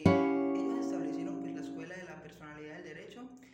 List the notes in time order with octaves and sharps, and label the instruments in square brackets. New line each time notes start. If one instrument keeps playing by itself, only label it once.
[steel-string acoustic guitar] C#4 E4 G4 C#5 F5 F#5